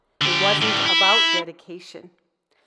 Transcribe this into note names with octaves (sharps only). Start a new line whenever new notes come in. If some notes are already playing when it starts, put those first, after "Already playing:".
D3 G4
A2 G3
E4